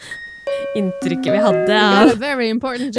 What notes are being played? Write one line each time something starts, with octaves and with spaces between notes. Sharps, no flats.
A#6
C#5
C4
D#5
F#4
A#4